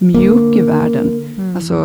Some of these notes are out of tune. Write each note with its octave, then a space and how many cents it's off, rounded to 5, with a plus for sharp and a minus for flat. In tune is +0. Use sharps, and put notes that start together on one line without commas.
D3 +0 A#3 +0